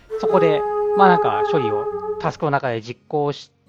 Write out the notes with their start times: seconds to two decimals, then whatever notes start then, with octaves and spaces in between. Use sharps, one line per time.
0.11 A4
0.28 G#4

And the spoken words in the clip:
そこで、まあなんか処理をタスクの中で実行し